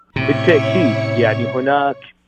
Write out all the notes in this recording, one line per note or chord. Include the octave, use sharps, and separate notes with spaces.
A2 C3 C#4 E4 C#5 C#6